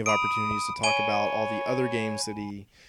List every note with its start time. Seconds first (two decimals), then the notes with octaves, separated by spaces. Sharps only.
0.06 B5 D#6 D7
0.83 C#5 G#5 D#7 G7